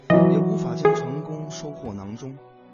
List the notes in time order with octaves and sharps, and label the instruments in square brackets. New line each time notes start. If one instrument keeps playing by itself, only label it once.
[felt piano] E3 F#3 [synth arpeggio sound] D#5
[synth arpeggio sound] G#4